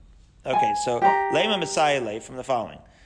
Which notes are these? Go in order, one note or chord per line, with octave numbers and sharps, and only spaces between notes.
G#5
G4 A#5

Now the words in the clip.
Okay, so Lema Messiah from the following.